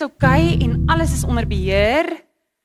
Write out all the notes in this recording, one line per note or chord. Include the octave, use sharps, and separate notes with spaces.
D1 C#2 B2 E3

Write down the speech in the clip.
oukei okay en alles is onder beheer